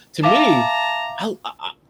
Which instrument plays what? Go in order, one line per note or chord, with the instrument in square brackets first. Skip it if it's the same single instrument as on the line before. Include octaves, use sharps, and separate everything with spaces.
[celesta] E5 F5 D6 [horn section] A5 A#5